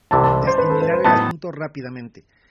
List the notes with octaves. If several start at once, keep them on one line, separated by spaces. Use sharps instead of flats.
C2 C3 E3 A5
A5
C5
B4
A4
B4
C5
A2 F#3 B3 D#4 A5